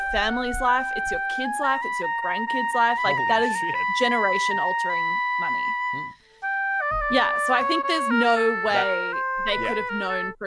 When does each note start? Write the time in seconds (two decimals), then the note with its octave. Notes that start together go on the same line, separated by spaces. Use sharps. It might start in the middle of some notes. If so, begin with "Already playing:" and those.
Already playing: G5
0.29 F#5
0.68 G5
1.44 G#5
1.64 A#5
1.82 B5
2.03 A#5
2.22 A#5
2.47 A#5
2.73 A#5
2.98 B5
3.18 A#5
3.37 A5
3.55 A#5
3.74 B5
4.51 A#5
4.90 B5
6.43 G5
6.82 D5
6.91 D#5
7.01 D5
7.58 C#5
7.84 C#5
8.11 A#4
8.25 A#4
8.36 A4
8.74 A#4
9.13 C5
9.51 B4
9.89 A#4
10.09 A4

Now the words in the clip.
family's life, it's your kids' life, it's your grandkids' life. Like Holy that is shit. generation altering money. Hmm. Yeah, so I think there's no way they yeah. could have known for